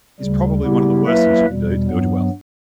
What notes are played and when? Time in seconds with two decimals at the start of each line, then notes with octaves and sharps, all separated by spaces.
0.20 D2 C#3 G3
0.62 C#3 G3 B3 E4 G4
1.03 F#3 A#3 E4 B4 E5
1.46 E2 B2 G3
1.87 G2 F#3 B3